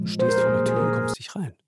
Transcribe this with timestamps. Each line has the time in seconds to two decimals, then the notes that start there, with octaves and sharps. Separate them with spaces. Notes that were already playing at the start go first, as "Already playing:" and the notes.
Already playing: A#2 F3 G#3
0.19 C5
0.29 A#4
0.38 G#4
0.49 A#2 F#3 A#3
0.66 G#4
0.76 A#4